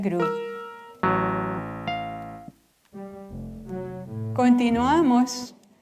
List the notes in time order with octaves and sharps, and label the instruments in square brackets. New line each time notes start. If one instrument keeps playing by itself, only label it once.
[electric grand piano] A#4 E6
[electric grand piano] A1 [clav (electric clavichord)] F#3
[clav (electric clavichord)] F5
[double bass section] G3
F1
F#3
A2
B3
E2
B3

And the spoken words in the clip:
Group. Continuamos